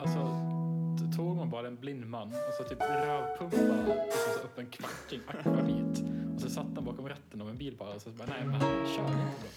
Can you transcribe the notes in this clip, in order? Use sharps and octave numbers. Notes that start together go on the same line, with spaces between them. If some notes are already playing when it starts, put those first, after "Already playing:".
E3 B3
D5
A4 F#5
A3 B3 D#4 B4
G#4 E5
A#4
E3 G#3 A#3 C#4
C#3
C#4 E4 A#4
D#4